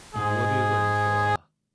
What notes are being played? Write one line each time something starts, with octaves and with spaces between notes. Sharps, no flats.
G#2 G#4